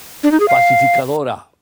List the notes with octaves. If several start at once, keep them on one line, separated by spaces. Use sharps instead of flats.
D4
D#4
G#4
F5